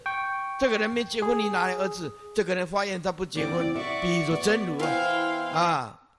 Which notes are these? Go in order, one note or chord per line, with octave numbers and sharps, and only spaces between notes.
G5 C#6
G#4
E2 C#3 C4 D5
F#4 D5 E5 C#6
B3
E3 E4 C5 F5 G5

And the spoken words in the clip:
这个人没结婚，你哪来儿子？这个人发现他不结婚，比如说真如啊，啊，